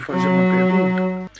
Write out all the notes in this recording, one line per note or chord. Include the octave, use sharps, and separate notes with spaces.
F#3